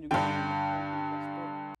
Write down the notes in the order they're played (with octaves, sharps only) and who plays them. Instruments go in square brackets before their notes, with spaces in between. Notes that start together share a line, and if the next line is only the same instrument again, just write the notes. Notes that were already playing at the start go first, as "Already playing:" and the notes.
[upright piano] G2 D3 G5